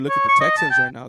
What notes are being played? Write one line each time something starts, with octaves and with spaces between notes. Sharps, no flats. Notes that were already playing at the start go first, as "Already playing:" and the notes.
C#5
C#6
D#5
A5
G5